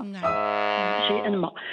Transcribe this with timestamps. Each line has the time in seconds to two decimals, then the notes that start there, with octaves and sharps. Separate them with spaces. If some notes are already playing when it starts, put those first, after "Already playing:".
0.23 G#2 E5 D#6 E6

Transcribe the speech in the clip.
نعم. شيئا ما.